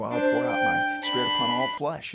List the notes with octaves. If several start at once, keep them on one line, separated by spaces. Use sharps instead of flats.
D4 C5
G5
D4 B5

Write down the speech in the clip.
Well, I'll pour out my Spirit upon all flesh,